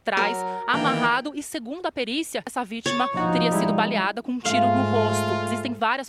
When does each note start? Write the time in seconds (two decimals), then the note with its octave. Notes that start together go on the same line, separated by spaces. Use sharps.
0.17 F#3 A#4
0.74 D2 D#3 E3 A#3 G5
2.86 C#5 A6
3.14 A#1 F3 D#4 F#4
3.52 G3 G#3 E4
4.45 G#2 G#3 A3 F4 F5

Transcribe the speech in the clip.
trás, amarrado. E segundo a perícia, essa vítima teria sido baleada com um tiro no rosto. Existem várias